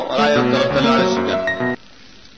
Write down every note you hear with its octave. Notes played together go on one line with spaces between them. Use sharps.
A3
B2
C#5
D2
A#3
F#3
F#2
E5
A#6
B2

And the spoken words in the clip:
رائے طرف اللہ شکن